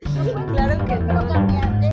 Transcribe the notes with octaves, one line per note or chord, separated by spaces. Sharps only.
D3
C#3
C3
B2
A2
A2
F#2
G2
F2
E2
F2
F2
G2
F#2
G#2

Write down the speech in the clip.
claro que no. lo cambiaste?